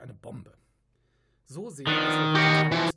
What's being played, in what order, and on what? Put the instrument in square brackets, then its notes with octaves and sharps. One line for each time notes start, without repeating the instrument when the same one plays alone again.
[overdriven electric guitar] D#3 [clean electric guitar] F3 B3 D4
[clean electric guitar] B2 F#4 [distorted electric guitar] G4 D#5
[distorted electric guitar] E3 F3